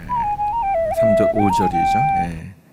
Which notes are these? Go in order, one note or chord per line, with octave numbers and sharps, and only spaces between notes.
B5
A#5
G#5
G#5
A#5
G5
E5
D#5
G5
E5
E5
G5
A#5
G#5
G5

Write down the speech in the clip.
3절 5절이죠.